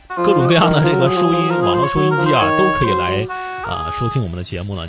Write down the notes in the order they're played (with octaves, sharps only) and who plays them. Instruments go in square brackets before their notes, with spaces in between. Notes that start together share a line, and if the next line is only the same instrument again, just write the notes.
[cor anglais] F#4
[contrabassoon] F3 [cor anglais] F4
[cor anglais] F4
F#4
D#5
C#5
[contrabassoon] D#3 [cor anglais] A#4
[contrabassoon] F3
F#3
F3
[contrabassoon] F#3 [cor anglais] G#4
[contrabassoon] F3
F#3
F3
F#3
[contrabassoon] F3 [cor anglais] A#4
[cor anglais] G#4
C5
C#5
[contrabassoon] F#3 [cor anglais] C#5
[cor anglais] A#4
[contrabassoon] F3
[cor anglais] C5
[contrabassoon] D#3 [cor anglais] C#5
[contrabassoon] F#3 [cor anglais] C5
[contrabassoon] F#3
[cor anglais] F#4
A#4
G#4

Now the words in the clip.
各种各样的这个收音网络收音机啊，都可以来啊收听我们的节目了。